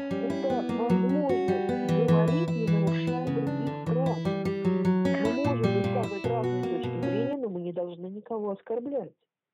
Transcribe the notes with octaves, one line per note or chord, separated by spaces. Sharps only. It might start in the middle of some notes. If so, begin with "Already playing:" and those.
Already playing: C#4
G3
E4
B3
A#3
F#3
C#4
F#4
G3
B3
E3
E3
E4
E4
E3
E4
B3
C#3
D4
D3
E3
E4
G3
G3
F#3
F#3
C#4
E4
A#2
G3
A#2
E4
B2
F#4
A#3
B2
C#4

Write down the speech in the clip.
это возможность говорить, не нарушая других прав. Мы можем высказывать разные точки зрения, но мы не должны никого оскорблять.